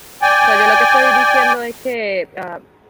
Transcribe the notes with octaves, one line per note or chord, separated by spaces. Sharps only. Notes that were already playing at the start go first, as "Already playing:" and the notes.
D5 G5 G#5